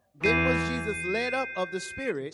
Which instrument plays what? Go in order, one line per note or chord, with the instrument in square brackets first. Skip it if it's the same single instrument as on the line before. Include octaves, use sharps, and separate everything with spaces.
[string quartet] E2 E3 [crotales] G6 C7 D#7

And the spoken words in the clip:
Then was Jesus led up of the Spirit